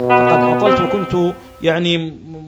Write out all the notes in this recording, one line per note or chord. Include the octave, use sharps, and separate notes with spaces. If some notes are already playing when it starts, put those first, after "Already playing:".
Already playing: B2
B3
B3
B3
C4